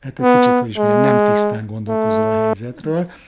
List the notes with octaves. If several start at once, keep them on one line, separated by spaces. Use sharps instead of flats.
B3
G#3
A3